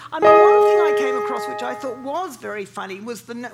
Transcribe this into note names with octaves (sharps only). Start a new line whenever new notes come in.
G#4 D#5 D#6